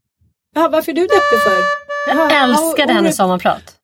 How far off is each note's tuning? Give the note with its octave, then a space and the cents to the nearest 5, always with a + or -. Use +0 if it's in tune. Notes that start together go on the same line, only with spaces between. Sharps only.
D5 -20
D5 -25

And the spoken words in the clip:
ja varför är du deppig för? Jag Ja, ja, älskade och- hennes sommarprat.